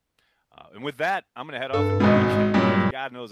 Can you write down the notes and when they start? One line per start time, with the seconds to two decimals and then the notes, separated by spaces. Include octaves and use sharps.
1.73 G2 A4
2.00 G#1 B2 G#3
2.54 G2 A#2 F#3